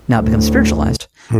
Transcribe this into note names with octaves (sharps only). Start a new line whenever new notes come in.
D2 A2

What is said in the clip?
Now it becomes spiritualized hmm.